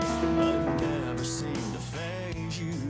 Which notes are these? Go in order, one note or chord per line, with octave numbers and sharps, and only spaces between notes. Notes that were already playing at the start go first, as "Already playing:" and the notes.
Already playing: E4
A#3
E3
E4
E3
E2
E3